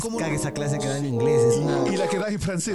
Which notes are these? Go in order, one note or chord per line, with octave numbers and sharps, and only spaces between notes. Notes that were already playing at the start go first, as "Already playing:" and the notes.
D2 G#2 B2 F3 F#3 D#4
D3 G#3 A3
C3 A#3 G#4 A#4
G#3 B3 C#4 E4 F4
G#4 B4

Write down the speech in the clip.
Como, caga esa clase que da en inglés. Es una. y la que da en francés.